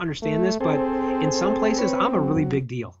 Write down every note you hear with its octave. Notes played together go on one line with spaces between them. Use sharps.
A3
C4 G#4 A4 C5
C4
B4 C#5
F#3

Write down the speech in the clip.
understand this, but in some places, I'm a really big deal.